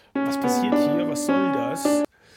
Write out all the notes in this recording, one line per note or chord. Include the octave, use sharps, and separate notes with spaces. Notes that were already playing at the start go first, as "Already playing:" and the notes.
C#4
B3
D4
C#4
D4